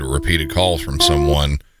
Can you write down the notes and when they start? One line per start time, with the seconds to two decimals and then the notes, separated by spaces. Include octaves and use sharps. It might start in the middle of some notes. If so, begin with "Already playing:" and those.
Already playing: E4
1.00 F4